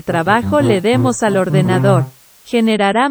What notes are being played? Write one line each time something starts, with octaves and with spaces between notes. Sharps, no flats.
C3
A#2
G2
A#2
A#2
C3
D3
A#2
C3